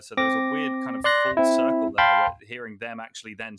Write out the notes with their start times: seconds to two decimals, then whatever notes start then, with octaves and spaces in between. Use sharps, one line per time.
0.17 C4 D6 A#6
1.04 D5 C6 F#6 A#6
1.37 C4 E4
1.98 F5 G5 A5 B5 C6